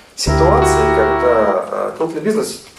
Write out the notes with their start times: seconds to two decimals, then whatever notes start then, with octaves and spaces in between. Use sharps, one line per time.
0.27 D2 E4 G4 A#4
0.62 F#4